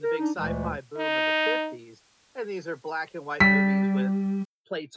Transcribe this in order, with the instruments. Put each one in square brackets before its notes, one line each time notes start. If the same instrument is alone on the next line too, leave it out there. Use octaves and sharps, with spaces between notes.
[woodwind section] A#4
D4 D#4
D2 A#2 E3 G#3 A3
[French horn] D#4
[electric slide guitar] G3 [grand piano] B6